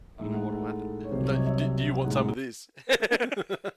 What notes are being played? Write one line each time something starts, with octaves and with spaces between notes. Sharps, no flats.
A2 G#3 D#4 E5
F#5
A4
C#5
C2 C3 F#3 C5
C#5
D#5
E5
E5
A2 G#3 D#4 F#5